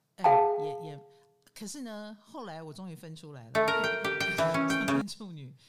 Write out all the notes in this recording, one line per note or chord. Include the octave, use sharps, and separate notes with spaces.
G#4 F5 G5 A5
A3
A#4
G5
G4
G5
E3
C#4
G5
C#3